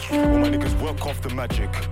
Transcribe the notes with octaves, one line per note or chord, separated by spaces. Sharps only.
D4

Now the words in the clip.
all my niggas work off the magic.